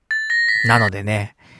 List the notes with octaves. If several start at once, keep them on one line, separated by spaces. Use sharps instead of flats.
A6
A#6
B6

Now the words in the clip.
なのでね、